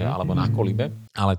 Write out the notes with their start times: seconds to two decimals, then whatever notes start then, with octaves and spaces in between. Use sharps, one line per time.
0.23 D#3
0.29 E3
0.35 C#3
0.40 A2